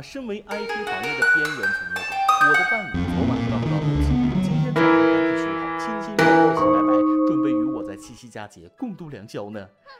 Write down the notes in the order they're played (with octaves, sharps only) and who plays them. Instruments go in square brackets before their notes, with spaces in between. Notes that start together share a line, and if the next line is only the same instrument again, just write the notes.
[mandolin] A#4
G#4
F#4
A#4
F#6
E6
G6
A5
G5
D#6
G6
F#5
[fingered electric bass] F2
F2
A#2
A#2
A#2
D#3
D3
C#2
B3
D2
F#3
D#3
[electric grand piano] E3 E4 A#4
[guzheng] E3 [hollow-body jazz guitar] A#4 [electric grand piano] F#6
[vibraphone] D#4 [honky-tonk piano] C5 C#6